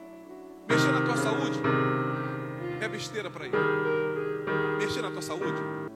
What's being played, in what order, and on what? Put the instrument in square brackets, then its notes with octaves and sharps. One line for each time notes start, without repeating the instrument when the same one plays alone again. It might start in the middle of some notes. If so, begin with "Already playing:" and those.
[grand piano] C3 D#3 [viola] D#4
[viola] F4
[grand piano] C#3
[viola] D#4
[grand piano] C3 D#3 [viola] G#4
[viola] G4
F4
[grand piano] D#3 G3 [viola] G#4
[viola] A#4
G#4
[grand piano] D#3 G3 [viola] G#4
[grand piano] D#3 G3 [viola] G4